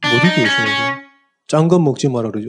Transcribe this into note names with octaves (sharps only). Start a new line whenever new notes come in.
D4
D#4
C#4
C#4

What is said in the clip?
뭐 어떻게 신앙생활을? 짠거 먹지 마라 그러지.